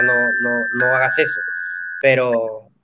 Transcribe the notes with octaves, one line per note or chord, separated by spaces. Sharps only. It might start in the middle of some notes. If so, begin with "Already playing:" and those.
Already playing: G6 A6
F#6 G#6